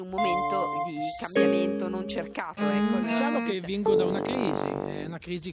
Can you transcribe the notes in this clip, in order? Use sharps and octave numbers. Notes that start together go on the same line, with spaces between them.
D3 F5 C6
G#3 C#4 G#4 A#4 C#5
G#3
A#3
G1 A4